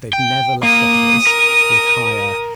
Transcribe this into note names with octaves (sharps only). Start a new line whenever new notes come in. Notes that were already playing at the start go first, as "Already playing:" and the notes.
G5
A#3 D#6
A#4